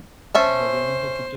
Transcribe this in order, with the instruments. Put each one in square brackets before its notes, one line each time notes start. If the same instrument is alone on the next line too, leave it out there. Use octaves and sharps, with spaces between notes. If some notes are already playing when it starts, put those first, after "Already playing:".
[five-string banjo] C#4 E5 A5 [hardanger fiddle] C5